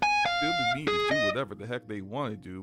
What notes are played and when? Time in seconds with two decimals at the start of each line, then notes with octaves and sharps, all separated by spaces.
0.03 G#5
0.26 F5
0.88 G#4
1.11 D#5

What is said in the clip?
feel the need to do whatever the heck they want to do.